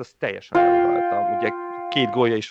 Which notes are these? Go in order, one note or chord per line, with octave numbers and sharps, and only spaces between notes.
F4 G5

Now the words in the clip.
azt teljesen leuralta. Ugye két gólja is